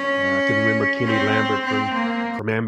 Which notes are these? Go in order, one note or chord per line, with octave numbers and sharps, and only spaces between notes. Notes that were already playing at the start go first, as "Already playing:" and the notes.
Already playing: C#4
C4
C4
A#3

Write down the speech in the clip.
Uh, I can remember Kenny Lambert from from